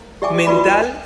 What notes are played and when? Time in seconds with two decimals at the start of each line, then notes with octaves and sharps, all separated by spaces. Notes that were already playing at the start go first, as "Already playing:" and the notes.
0.22 G4 D5 E5 G5 G#5 D6
0.47 F4 F#4 B4 D5 B5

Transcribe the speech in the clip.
mental